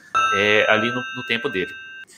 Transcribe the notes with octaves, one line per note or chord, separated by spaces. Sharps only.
E6 G6 E7 F7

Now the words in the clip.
é, ali no, no, tempo dele.